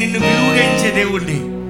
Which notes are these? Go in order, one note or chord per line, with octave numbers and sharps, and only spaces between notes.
D#3 C#4 A#4 D#5 A5
C4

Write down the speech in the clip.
నిన్ను విలువగా ఇచ్చే దేవుణ్ణి.